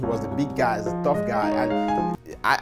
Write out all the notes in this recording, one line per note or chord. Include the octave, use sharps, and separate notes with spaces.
C2 C#5
C2
F3 D#5
F3
G#3 D#5
D#5
D#4
C#5
G#3 F5
G#5
F3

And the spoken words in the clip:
he was the big guy the tough guy. And I,